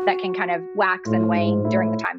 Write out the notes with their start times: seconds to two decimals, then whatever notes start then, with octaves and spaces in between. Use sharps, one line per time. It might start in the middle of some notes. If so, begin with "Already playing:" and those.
Already playing: F#4
1.06 A2 F4
1.35 G#2
1.65 A2 E4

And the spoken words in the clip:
that can kind of wax and wane during the time